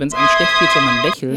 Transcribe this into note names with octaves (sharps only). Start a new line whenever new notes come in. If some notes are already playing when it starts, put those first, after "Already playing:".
E5 C6 D#6 G#6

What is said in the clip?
es einem schlecht geht, soll man lächeln.